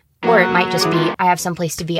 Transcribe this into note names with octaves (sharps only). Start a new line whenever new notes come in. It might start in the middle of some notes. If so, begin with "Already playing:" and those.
F3 F#3 A#3 F#4
F#5
E3 G#4 D6
G#3 B3 F4